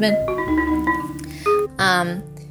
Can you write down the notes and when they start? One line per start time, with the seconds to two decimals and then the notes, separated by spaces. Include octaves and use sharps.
0.09 D#5
0.28 F#4
0.38 E4
0.48 D#4
0.58 E4
0.67 F#3 B3 D#4
0.87 E4
1.46 G#4